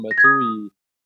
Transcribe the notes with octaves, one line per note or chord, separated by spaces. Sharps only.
A#6
G#6
D#6